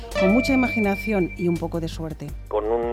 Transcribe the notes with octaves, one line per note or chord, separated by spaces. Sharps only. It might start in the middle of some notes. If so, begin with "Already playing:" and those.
G2 D5 E5 D7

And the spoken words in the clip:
con mucha imaginación y un poco de suerte. Con